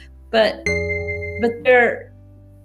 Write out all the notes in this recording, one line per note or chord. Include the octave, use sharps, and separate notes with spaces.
F2 G#4 D5 C7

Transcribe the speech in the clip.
but but they're